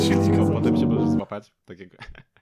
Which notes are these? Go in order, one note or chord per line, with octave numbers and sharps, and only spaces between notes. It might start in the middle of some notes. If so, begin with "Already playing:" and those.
Already playing: G2 E3 G#3 B3
G2
E3 G#3 B3
D3
F#3 A#3 D#4
D3
F#3 A#3 D#4